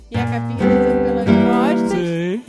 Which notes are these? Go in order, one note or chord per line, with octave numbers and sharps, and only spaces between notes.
A#2
D2 G3 B3 C4
E3 G3 A#3 E4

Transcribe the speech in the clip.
E a capinha descendo pelas costas. Sei.